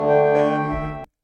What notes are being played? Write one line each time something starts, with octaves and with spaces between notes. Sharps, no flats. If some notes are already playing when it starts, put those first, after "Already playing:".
Already playing: D2 D3 A3 D4
G5
G5
G5
E5